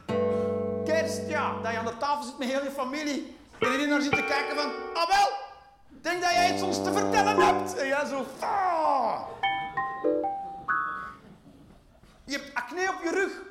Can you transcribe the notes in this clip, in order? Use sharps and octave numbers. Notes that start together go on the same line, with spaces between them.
G2 A3
A4 A#4 C5 D6 D#6
D4
F#4 A4 A#4 G5 F6
G2 E5
F#4
E5 G5 C6
G5 B5 A6 C#7 G7
G5 C6 A#6
D#4 F4 A4 B4 D5
G5
C#6 D#6 E6 F#6 G#6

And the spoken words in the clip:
Kerst, ja. Dat je aan de tafel zit met heel je familie. En iedereen daar zit te kijken van... Ah wel, denk dat jij iets ons te vertellen hebt. En jij zo... Ah. Je hebt acne op je rug.